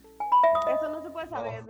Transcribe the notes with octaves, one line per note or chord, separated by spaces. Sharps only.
G#5
B5
E5
D#6
D#5